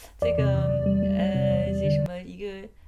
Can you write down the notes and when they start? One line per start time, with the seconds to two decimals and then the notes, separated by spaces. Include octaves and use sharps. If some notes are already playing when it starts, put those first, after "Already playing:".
0.22 E2 D5
0.38 C3
0.55 E2
0.70 E2
0.86 G3
1.03 G3
1.19 G3
1.35 C3
1.51 E2
1.67 G3
1.84 D3